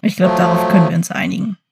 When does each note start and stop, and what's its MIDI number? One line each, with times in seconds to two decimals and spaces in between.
0.23 0.88 53
0.23 0.88 54
0.23 0.88 57